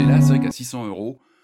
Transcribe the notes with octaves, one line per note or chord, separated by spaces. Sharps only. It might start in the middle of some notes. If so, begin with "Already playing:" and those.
Already playing: D3 B3 C#4